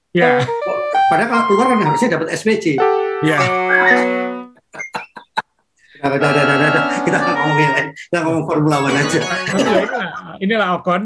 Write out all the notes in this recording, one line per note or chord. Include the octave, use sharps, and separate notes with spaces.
B3
A#4
D5
G5
C6
A#5
G4 A4 F#5
F#3 D6
B3
B3 C#4 D4 E5 F6
D5
A#4 A#5
C#5 E7
A#1 B2 C#4 D5 F#5 B6
C2 A#2 D#4 B4 C#6 F#6
F#3 C#5 G#5 F#6
G1 C3 B6
G#2 G#3 A3 E4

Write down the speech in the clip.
Ya. Padahal kalau keluar kan harusnya dapat SPC. Ya. Udah, udah, udah, udah, udah. Kita ngomong yang lain. Kita ngomong Formula One aja. Tapi ya inilah, inilah Ocon.